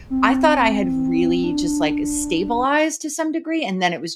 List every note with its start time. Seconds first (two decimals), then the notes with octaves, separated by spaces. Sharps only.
0.10 C4
1.44 D4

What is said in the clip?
I thought I had really just like stabilized to some degree and then it was